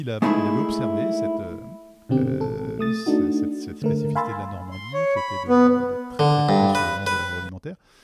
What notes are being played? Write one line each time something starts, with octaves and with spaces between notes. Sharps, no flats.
G#3 A3 D#4 E4 G#4 E5
B2 D3 C4 G4
A4
A3 D#6 A6
A3 D4 D#4 F#4
D3 A3 A#4
F5 G#5 B5 C6 E6 A6
C6
C#5
B5
B3
D3
G2
B4
B4